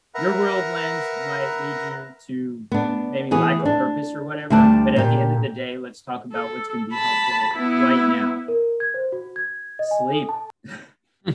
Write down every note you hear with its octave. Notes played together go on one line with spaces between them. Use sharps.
A#4 B4 E5 F#5 A#5
B3 D4
E3 B3 G#4
D4
D2 G3 D4 A5
A#2 G4
A4
A5 B5
B3 E4
A#4
G#6
C5
F#4
G#6
D#5
G#5
A4
A5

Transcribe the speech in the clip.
your world lens might lead you to maybe lack of purpose or whatever, but at the end of the day, let's talk about what's going to be helpful right now. Sleep.